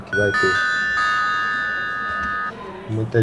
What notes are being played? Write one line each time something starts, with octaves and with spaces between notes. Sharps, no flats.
F#6
D#6 A6
G6
G6
D#6 G#6
D#6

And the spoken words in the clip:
que vai ter. Muita